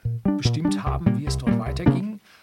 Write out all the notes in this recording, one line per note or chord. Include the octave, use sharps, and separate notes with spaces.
A#2
G3 D4
A#2
G3 D4
C2
A#2 G3 A#3
C2
A#2 G3 A#3
C2
C3 A#3 D4